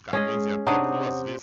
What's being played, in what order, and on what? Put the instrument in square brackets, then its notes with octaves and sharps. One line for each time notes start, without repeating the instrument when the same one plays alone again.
[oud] G#3 [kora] C#4 G#4 D#5
[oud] C3 [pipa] G#3 D4 D#4 [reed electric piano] C#5 F#5 D#6